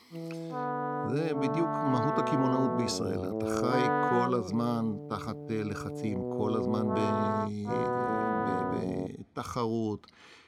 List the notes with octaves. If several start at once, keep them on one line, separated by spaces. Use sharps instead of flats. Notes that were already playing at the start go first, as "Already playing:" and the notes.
E3
D3 B3
A3
B2
F#2
A2
D3 B3
F#3
D3
B2
A3
B2 B3
A2
F#2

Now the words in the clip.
זה בדיוק מהות הקמעונאות בישראל, אתה חי כל הזמן תחת אה, לחצים, כל הזמן בתחרות.